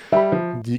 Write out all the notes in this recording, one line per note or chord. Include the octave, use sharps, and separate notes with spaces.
G3 E5 B5
F3